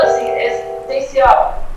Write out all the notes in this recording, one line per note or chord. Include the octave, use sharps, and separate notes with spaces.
G4 A#4 B4 E5 F#5 G5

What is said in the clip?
assim, é essencial.